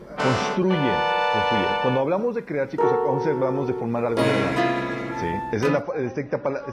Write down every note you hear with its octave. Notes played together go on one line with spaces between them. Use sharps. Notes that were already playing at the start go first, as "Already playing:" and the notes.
D3 F#3 A3 B3 C4 D4
A#4 B4 D5 F#5 A5
F#4 A4 A#4
A#4
C2 A2 C#3 C#4 D#5
B3 E4 F4 F5
A5
E3 B3 C5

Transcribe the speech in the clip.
Construye, construye. Cuando hablamos de crear, chicos, hablamos de formar algo de la nada. ¿Sí? Esa es la estricta palabra.